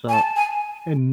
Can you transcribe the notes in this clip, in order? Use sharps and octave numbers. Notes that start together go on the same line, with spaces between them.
G#5
A5
G#5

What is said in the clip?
up, and